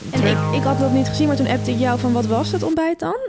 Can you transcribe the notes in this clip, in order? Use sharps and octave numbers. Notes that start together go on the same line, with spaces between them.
G#2 D#3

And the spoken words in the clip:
En werd- ik, ik had dat niet gezien, maar toen appte ik jou van wat was dat ontbijt dan?